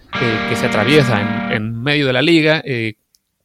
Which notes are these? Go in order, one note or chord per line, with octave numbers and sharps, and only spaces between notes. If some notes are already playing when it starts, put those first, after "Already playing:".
G3 A#3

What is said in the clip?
eh, que se atraviesa en, en, medio de la liga, eh,